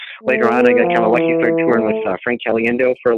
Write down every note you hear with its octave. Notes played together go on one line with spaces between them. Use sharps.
A3
B3
F3
E3
A3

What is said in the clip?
later on, I got kind of lucky, started touring with uh, Frank Caliendo for a